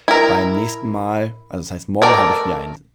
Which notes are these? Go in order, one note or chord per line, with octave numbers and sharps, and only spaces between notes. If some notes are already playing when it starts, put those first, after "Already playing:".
E4 A#4
A3 A#4 D5